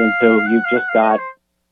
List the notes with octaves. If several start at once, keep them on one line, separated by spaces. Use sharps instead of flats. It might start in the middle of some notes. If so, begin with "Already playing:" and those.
Already playing: F5
F5
F#5
F5
F#5
F5
D#5
C#5
C5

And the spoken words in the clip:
And so you've just got